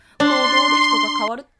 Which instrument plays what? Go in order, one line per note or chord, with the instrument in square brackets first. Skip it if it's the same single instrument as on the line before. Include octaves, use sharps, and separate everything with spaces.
[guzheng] D4 [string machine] C6